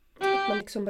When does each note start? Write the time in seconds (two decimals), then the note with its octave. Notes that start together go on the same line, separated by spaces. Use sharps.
0.22 G4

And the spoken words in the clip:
att man liksom